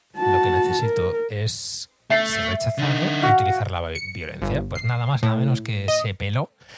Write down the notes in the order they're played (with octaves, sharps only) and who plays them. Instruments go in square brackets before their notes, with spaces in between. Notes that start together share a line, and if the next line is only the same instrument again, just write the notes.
[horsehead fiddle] F#4 A5
A#4
[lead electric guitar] A3 [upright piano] E5 C7
[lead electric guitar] D3 D#4
[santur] F#4 F5
[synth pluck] C#7
G1
C7
A2
D#5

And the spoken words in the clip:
lo que necesito es ser rechazado y utilizar la violencia. Pues nada más, nada menos que se peló